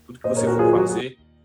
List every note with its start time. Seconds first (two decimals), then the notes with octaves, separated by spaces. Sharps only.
0.24 A#2 C5 D#5
0.35 A#4 C#5
0.41 A#2
0.47 F#4 A#4
0.58 F#3 F4 G#4
0.76 F#3 F#4